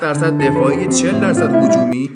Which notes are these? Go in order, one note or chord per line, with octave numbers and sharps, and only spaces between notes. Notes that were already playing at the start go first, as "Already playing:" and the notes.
D3
F2 A4
B4
F2
G4
C4
A2
A2 F4
E4
G3
E4